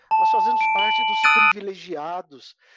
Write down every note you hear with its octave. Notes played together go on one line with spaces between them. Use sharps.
A5
D7
F#7
D#6 E6 F#6 A6 D7 D#7